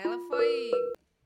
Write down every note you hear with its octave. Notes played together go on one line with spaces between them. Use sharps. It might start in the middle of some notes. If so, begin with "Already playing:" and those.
F4
B4
A#4
B4